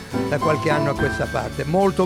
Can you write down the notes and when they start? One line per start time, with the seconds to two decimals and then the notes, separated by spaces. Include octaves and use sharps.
0.13 C3 G3 B3
0.41 A2 C6
0.70 E3 A3 B5
0.99 A2 G6